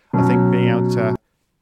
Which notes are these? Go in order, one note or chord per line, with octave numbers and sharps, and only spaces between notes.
B2 F#3 C#4